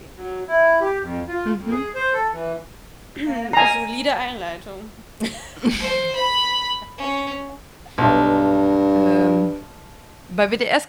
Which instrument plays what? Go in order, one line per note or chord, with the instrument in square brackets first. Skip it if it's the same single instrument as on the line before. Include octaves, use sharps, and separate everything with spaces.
[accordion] F#3
E4
G4
F2
F4
F2
G#4
C5
A4
E3
[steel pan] G#5 A#5
[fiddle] C5
B5
C#4
[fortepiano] B1 [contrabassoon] G2